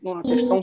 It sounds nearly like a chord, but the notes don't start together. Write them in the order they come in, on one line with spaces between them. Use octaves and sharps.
C4 B3 A#4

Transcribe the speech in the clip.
numa questão